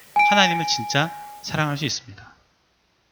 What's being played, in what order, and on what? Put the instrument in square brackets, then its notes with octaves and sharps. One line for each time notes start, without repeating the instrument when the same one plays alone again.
[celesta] G#5 D7